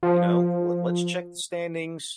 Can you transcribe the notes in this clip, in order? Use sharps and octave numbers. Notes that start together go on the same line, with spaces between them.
F3